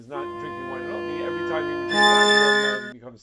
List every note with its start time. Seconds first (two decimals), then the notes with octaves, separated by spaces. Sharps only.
0.15 C#2 G2 F4
1.92 G#3 A6